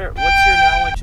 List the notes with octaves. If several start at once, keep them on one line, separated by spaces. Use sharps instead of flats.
G5